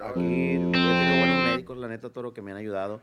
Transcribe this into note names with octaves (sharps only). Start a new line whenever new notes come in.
F2
C4